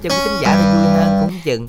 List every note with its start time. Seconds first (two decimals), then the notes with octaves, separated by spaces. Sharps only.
0.10 C#4
0.45 G2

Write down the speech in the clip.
cho quý thính giả ta vui hơn cũng chừng.